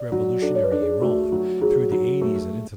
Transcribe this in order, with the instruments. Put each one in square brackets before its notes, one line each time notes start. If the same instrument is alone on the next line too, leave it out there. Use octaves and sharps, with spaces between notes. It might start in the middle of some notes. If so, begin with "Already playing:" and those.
Already playing: [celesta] D5
[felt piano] F#3
[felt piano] D4 [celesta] A4
[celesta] C#5
B4
[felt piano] D4 [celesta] A4
[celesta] G#4
[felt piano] A3 [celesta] F#4
[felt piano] F#3
[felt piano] F#3 [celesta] G#4
[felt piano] F#3
A3